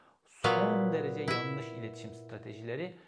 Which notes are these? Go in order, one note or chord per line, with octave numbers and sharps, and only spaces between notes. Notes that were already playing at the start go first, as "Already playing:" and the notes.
A#2 F#3 B3 F5
E4 E5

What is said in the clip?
Son derece yanlış iletişim stratejileri.